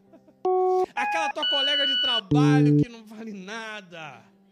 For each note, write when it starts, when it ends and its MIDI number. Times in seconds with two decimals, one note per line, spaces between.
0.45 0.84 66
0.97 1.31 80
1.43 2.19 90
2.31 2.83 50